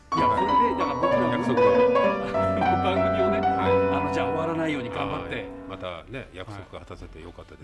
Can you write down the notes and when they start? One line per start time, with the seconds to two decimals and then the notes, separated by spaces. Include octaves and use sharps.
0.12 C#6
0.17 E2 B5
0.37 A#5
0.48 D4 B5
0.80 D4 C#6
1.03 C#5
1.11 B2 D5
1.42 A#3
1.57 B4
1.66 C#5
1.72 A#3 B4
1.95 C#5
2.03 G3 D5
2.34 F#2 E5
2.61 G5
2.65 F#2 F#5
2.96 F#2 E5
3.19 E5
3.27 G3
3.43 F#5
3.59 F#2
3.66 B4